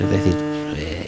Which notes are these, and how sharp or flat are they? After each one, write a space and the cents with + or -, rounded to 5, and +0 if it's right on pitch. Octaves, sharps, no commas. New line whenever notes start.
D3 +35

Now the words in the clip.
es decir,